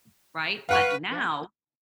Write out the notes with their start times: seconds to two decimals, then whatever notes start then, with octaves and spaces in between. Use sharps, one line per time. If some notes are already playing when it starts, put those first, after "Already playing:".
0.69 B4 F5 F#5 C#6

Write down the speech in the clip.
right? But now,